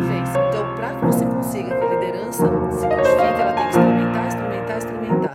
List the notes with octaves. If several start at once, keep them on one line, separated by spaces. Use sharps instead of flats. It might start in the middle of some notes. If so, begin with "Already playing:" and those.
Already playing: C#2 C3 F3
C#5
C2 A#2 F3 C4
C5
A#4
C5
F1 D#2 D#3 F#3 A#3
F5
D#5
C#5
C5
F5
D#5
F5
G#5
A#1 A#2 F3
D#3 F#3 C4 A#5